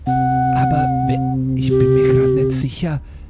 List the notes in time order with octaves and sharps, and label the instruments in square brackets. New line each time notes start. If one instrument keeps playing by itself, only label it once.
[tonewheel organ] C3 [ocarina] F#5
[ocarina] G4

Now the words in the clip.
Aber ich bin mir gerade nicht sicher,